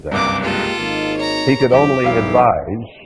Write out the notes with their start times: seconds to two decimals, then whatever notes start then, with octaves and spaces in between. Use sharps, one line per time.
0.12 F#1 C2 G2 A#3 D6
0.42 G#3 A#3 F4 G4 A4
0.78 G#1 A#3 D#4
1.17 C#5 A#5
1.70 B1 E2 G4
2.03 E1 B1 E4 F5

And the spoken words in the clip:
that. He could only advise